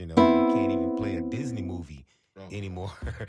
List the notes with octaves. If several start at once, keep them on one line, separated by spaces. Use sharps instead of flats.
B3 C4 E4